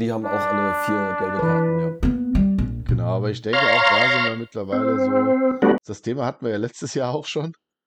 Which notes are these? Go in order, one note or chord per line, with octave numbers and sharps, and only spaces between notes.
D4
E3 B4
A#3 B3
G3
A#1
A#2
C#5 F5 A#5 C6
C4
G3 A3 B3 D4 F#4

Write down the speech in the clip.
Die haben auch alle vier gelbe Karten, ja. Genau, aber ich denke, auch da sind wir mittlerweile so. Das Thema hatten wir ja letztes Jahr auch schon,